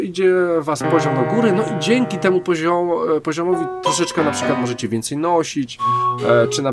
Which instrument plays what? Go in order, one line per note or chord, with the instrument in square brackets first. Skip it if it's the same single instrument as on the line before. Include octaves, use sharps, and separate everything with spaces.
[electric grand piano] C3 D#3
[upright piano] F#4
C5 B5 G7
[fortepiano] G2 G3 B3
C3 B3 D#5
[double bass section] B2 [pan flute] C#6
[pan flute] G#4